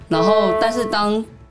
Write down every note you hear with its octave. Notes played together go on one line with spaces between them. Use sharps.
A3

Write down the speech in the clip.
然后，但是当